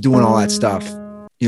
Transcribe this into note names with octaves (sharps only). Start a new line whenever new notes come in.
G#3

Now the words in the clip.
doing all that stuff. You